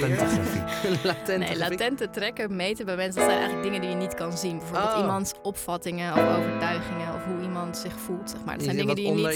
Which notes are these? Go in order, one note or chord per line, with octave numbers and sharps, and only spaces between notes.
E3 A3 E4
B3 F4 G#4 D5
A2 G#3 C4 E4 B4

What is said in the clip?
Latente grafiek. Een latente nee, grafiek. latente trekken meten bij mensen, dat zijn eigenlijk dingen die je niet kan zien. Bijvoorbeeld Oh. iemands opvattingen of overtuigingen of hoe iemand zich voelt. Zeg maar. Dat zijn dingen die je onder niet...